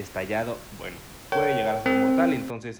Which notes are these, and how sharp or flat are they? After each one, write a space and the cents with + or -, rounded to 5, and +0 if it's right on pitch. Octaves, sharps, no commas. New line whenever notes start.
A#4 +0 C#5 +0 G5 -40
C4 +0 A#4 -25